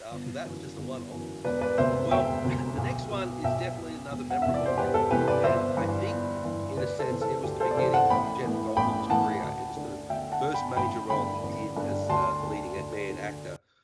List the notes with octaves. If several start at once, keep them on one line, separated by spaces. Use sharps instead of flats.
G1
F#2 E3
G1
F#2 E3
E1 B4 D5
B4 D5
D2 C3 C5 E5
E1 E5 G5
D2 C3
B1
B2
B1 E5 G5
B2
E1
F#5
E2 C3 E3 E5
D5
C5
E1 G4 B4
A4
E2 C3 E3 G4 B4
B4 D5
G1 C5 E5
G2 E3
G1
G2 E3
D2 B4 D5
A4 C5
C3 E3
A4
D2 G4
A4 C5
D5
C3 E3 A4 C5
F#5 A5
A1 G5 B5
A2 E3
A1 G5 B5
A2 E3 F#5 A5
D2
D3
D2 E5 G5
F#5 A5
D3
G5 B5
A1 G5 B5
G2 D3 G5 B5
A1
G2 D3
D2 A5 C6
D3
D2
D3